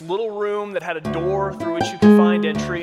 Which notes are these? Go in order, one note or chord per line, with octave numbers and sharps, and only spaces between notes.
D2
E4
G5
G#3
D2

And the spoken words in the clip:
little room that had a door through which you could find entry.